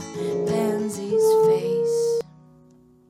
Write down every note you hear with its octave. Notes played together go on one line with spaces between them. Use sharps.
F#2 D3 F3 G#4
A4
A#4